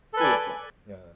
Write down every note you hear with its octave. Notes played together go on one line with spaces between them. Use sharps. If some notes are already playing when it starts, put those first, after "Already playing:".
A4 B4 D5 G#5